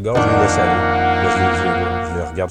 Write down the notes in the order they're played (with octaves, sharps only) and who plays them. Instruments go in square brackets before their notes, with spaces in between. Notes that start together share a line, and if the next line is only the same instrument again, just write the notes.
[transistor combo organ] F2 [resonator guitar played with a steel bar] D#3 D4 [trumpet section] A#3 [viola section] F#5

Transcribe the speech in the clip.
gaz, je les laisse aller. Puis là, je les, regarde